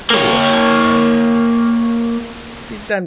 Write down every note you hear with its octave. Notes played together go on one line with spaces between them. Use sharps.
A#3 C#5